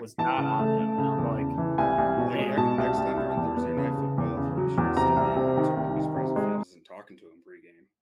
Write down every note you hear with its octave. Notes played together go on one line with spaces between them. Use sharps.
E3 A5
C#3
A3
A3
C#3
E2
C#3
E3
C2 G#5
C2
B2
G#3
B2 A5
C2
C2
C2
E2
B3
C#3
C#3
E2
C#3
F#3
E2
C3 A#5
C2
C3
D#3
C2
D#3
C3
G#3